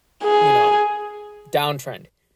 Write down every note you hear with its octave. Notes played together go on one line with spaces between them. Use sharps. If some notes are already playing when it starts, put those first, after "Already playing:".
G#4